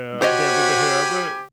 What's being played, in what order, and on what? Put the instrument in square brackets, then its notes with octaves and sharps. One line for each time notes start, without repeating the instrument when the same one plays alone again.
[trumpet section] C#4 G#5 B5 [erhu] F#4 [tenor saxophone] G4 [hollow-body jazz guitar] C5 C#5 D#5